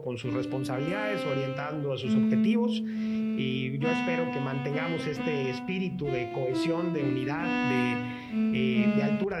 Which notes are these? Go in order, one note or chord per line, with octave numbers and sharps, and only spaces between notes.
D4
C4
A3
A3
B3
B3
C4
B3
F4
E4
D4
B3
A3
G#3